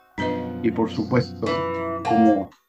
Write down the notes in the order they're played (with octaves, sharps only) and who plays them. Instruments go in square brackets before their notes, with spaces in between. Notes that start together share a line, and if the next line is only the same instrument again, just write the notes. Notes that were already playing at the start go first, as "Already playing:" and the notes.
[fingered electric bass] F#2 B2 F3 [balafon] D4 B4 D#5
[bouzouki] E3
[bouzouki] A#3 [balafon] F#5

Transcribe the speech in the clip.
y por supuesto, como,